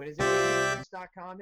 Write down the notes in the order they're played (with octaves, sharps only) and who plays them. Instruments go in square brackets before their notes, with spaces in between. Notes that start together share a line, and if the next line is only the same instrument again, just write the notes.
[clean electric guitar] C2 C3 [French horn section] C4 F4 G4 [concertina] D5 E5 G5